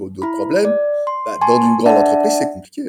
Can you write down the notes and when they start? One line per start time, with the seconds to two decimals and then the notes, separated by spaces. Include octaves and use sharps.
0.22 E4 B5
0.65 D5
1.07 C6
1.41 G#5 A5 C6 C#6
1.86 D4 D5 E5 F#5 A5